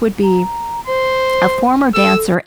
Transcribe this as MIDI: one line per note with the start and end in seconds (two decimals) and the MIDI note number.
0.23 0.81 82
0.87 1.63 72
0.87 1.60 84
1.94 2.24 69
1.94 2.19 88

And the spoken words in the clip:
would be a former dancer